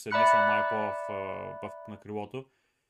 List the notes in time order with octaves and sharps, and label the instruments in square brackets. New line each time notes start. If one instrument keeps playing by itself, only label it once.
[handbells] D5 E5 A#5 B5 F#6 C#7